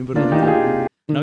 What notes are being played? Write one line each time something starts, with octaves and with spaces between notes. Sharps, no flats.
A#3 D4 F4
A#3 D#4 G4
G4
A#3 F4 G#4
C3